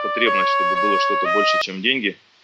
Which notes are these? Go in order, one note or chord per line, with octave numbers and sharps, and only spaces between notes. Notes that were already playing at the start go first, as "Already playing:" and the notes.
Already playing: D5
C#5
C#5
D#5